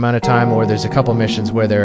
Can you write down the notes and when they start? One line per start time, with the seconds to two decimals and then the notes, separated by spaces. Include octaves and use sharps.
0.22 G3 A#4 F#5 A#5
0.34 F#3
0.45 D#3
0.90 C3
1.12 A#2
1.28 A2
1.43 A#2
1.58 A#2